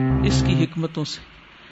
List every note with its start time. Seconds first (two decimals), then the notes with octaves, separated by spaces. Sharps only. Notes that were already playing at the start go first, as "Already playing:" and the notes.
Already playing: C3
0.10 C#2
0.30 C3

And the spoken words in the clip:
اس کی حکمتوں سے۔